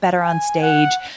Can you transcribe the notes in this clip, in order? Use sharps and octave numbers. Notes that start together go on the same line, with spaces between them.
G#5
F#5